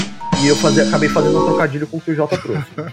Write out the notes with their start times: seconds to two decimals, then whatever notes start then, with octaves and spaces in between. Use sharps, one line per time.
0.21 A#5
0.46 G3 G#3 E4
0.91 C#4 E6
1.16 D#4 E4 F#4 A#4 C5 A5
1.36 C5 A5 A#5 C#6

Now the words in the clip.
E eu fazia, acabei fazendo um trocadilho com o que o Jota trouxe.